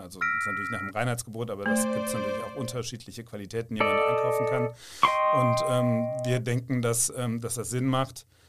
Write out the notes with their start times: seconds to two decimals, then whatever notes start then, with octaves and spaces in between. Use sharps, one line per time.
0.21 E6 F6 A#6 B6 D7
1.66 A3 C5 D5
3.80 A4 D5 D#5
5.03 D#5 G5 C6 C#6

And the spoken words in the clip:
Also ist natürlich nach dem Reinheitsgebot, aber das gibt es natürlich auch unterschiedliche Qualitäten, die man einkaufen kann. Und ähm, wir denken, dass, ähm, dass das Sinn macht,